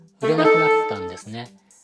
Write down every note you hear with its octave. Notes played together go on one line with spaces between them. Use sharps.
A3
A#3
D#4
A4